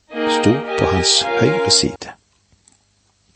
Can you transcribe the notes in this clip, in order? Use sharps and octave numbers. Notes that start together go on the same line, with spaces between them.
A#3 D#4 G#4 D#5 G5
G4 A#4 D#5 G#5
C#4 F4 A#4 F5 G#5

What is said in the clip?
sto på hans høyre side.